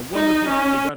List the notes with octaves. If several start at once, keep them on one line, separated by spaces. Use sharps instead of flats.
D#4
C#4